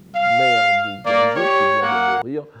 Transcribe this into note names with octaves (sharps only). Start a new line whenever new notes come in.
F5
A#3 D5
G4 C#5
A#3 F#5